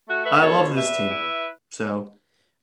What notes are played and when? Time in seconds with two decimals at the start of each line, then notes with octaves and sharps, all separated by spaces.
0.08 A3 F#4
0.24 B4 E5
0.42 B2 A4 C#5
0.76 E2 B4 E5
1.10 E4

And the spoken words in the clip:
I love this team. So